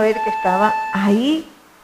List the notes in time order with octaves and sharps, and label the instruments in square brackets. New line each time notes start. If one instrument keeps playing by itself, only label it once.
[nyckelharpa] A5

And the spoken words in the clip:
ver que estaba ahí